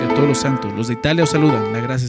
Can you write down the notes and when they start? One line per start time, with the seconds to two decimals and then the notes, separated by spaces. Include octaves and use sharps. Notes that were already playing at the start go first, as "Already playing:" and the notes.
Already playing: A3 B3 C4 E4
0.10 A4
1.22 A4
1.36 G4
1.49 A4